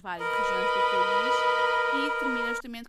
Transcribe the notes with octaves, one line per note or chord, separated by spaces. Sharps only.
A#4 B4 D#5 B5